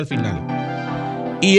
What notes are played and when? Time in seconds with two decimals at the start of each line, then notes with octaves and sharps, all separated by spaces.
0.11 C3 E3 B3 D4 G5
0.48 C3 E3 B3 D4 G5
0.59 G5
0.68 F5
0.77 G5
0.87 C3 E3 B3 D4
1.25 C3 E3 B3 D4